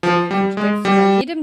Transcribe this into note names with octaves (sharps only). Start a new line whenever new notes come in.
F3
G3
G#3
G3